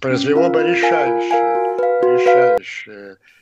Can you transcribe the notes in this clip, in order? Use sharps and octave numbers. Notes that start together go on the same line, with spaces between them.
C#4
F4 A#4 F5
F4
A#4 F5 G#5
F4
A#4 F5 G#5
F#4
B4 F5
F#4
B4 F5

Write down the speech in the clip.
произвело бы решающее, решающее